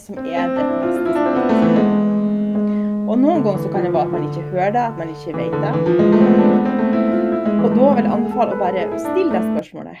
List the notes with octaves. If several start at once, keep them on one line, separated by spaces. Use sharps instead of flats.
C4
C4
D4
E4
F4
F4
E4
D4
C4
B3
A3
E3
G#3
G#3
D3
E3
F3
F3
D3
E3
D3
E3
F3
G#3
A3
C4
B3
D4
B3
C4
A3
E4
F4
E4
G#3
E3
A3
B3
G#4
A4
B4
A4
G#4
E4
D4
A3